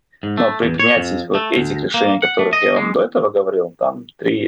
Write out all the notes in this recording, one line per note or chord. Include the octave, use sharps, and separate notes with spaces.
G#2
A3
E2
C#5
F2
A3
D2
A#3
F#5
A3
D#5
G#3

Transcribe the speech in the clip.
Но при принятии вот этих решений, о которых я вам до этого говорил, там три,